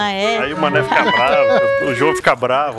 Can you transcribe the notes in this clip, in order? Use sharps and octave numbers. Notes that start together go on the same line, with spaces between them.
G#4
F#3
C3
D#4
B5
C#5
C#5
F#4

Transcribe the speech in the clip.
Ah, é? Aí o Mané fica bravo, o João fica bravo.